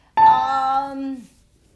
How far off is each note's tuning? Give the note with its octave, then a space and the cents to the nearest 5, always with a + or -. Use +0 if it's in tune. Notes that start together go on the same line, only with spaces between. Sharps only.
A5 +5